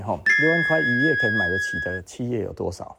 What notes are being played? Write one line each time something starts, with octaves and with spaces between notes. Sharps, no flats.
G#6 A6 C7